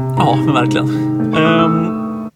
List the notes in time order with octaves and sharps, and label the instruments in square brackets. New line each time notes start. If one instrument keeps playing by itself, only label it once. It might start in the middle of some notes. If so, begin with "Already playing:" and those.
Already playing: [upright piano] C3
G#2 A#5
G#2
G#2
D#3
A3
C#6
A3 D#6
E6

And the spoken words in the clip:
Ja, men verkligen. Ehm,